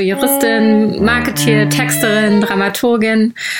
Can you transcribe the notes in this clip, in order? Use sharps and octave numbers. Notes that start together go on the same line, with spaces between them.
C#4
D#2
D3
E5
A#4